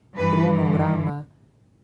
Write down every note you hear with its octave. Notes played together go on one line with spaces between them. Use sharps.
G2 E3 B4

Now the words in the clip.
cronograma,